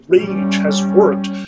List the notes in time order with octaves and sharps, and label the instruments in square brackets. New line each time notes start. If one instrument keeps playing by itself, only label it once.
[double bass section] G3 C#4